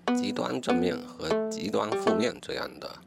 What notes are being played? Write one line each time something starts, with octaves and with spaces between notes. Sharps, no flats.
B3
B3
A3
G3
A3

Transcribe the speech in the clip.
极端正面和极端负面这样的。